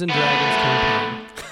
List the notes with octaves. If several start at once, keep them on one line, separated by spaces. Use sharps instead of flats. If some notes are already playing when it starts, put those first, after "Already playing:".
A3 B3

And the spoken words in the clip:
and Dragons campaign.